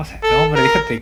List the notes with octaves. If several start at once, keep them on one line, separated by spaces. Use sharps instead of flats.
A4
A#4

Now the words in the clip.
o sea, no, hombre, déjate de